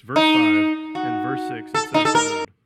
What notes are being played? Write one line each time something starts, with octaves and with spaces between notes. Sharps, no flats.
D#4
F#4
A4
D#4
A4
A#4